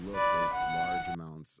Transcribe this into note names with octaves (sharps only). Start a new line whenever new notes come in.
B4 D5
F#5